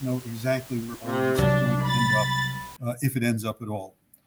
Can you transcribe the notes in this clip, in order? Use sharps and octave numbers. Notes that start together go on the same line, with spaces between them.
C3
C2 F#3 D4
B5 A6